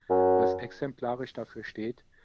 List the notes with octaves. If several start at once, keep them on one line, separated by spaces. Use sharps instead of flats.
F#2